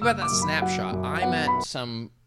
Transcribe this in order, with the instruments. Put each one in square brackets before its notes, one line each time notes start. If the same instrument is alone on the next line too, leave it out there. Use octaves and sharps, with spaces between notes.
[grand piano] F#1 E6
D6
F#2
B5
F#3 F#5
F#2
B3 F#5
B5